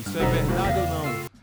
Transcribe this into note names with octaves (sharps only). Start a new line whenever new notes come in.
G2 F6
E1 F#3 B3 C4 D#4 F#4 A4
A2 F3 A#3
E2 A2 C#3 F5 A#6
D5
F4 C#6 E6 C7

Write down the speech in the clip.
Isso é verdade ou não,